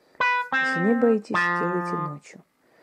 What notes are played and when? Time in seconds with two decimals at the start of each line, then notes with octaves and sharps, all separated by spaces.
0.20 B4
0.52 C4
1.34 F3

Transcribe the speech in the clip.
Если не боитесь, делайте ночью.